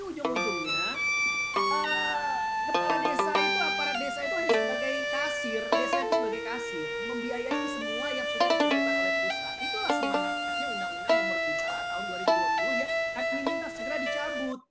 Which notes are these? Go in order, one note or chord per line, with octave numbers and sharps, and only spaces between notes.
E3
F3 D6
E6
D6
G3 C#6
A#5
A5
F3
E3
F3
G3
G3 G5
F5
E5
A#3
A3 D5
E4 C#5
F4
A4
E4
A#4
D4 C#5
D5
F4
E4
D4
C#4 E5
G5
G5
D4 F5
C#4
D4
E4 E5
F5
E4 A5
E5
E5
E5
E4 E5
E5
D5